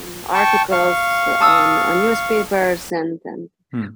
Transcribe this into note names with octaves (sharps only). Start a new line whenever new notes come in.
G5 A5 C#6
F5 C#6
A5 D#6 E6